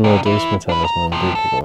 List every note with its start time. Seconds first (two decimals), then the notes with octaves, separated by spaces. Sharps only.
0.04 C3 D4
0.26 E3 E4
0.69 D4 B4
0.85 A#5
1.12 C3 F3
1.35 A4